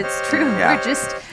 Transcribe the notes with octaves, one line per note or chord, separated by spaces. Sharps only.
G4 C5 C#5 D#5 F6